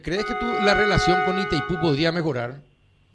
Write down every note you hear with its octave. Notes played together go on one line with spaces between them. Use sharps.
F#4 G#4 F#5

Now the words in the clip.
crees que tu, la relación con Itaipú podría mejorar?